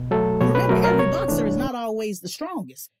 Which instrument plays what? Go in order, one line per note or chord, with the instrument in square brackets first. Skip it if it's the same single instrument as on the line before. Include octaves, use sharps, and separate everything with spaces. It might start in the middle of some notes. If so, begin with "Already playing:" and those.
Already playing: [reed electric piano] B2
F#3 A3 A4
B2 C#5
B4
F#3 A3 A#4
A#4
C3 C#5
E3 A3 D4